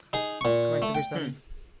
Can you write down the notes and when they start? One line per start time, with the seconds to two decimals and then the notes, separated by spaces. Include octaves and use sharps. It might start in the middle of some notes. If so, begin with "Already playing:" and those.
0.13 D#4 G#4
0.41 A#2 C#6
0.82 A3
0.95 G5